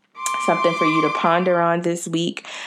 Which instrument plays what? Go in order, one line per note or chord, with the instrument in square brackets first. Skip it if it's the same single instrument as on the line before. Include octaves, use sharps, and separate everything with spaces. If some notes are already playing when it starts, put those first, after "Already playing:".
[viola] C6 D6